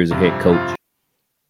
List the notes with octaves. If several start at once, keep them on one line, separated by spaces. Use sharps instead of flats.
G2 C3
F2
F2 F4